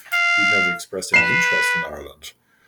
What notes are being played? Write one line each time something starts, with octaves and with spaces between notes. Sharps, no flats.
F5
B4 C7 E7